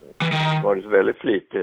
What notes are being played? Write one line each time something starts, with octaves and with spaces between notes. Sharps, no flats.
E3
D#3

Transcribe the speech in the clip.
varit väldigt flitig.